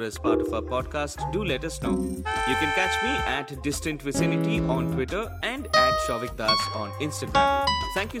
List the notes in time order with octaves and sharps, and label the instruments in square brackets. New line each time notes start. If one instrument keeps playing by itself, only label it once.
[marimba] D#4 F4 G4 A#4 B4 G#5
D3 G#5 A5
F#3 G3 C4 C#4 F#4
[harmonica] A4 G5
[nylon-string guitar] E3 G#3 C#4
[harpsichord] D#5
C#6
C#4
B5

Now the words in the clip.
as part of our podcast, do let us know. You can catch me at Distant Vicinity on Twitter and at Shouvik Das on Instagram. Thank you